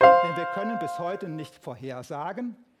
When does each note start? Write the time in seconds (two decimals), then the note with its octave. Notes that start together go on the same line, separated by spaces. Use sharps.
0.01 C5 F5